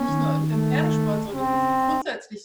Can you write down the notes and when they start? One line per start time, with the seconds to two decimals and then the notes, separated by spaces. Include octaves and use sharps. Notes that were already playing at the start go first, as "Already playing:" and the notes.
Already playing: C#4
0.09 D#3
0.50 A3
1.33 C#3 C4